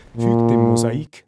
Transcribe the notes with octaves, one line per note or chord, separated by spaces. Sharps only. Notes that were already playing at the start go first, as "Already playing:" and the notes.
A#2